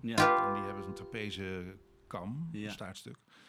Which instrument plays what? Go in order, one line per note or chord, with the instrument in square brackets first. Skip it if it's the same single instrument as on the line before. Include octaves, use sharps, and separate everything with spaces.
[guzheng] F4 G4 B4